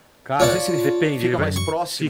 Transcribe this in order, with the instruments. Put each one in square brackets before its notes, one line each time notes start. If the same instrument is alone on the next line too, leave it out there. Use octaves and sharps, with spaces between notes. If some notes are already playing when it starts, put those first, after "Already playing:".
[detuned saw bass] F4 [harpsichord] C#5 D5 A5
[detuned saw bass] F#2
[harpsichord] C#6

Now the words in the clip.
Cara, Não sei se ele depende. fica ele vai- mais próximo.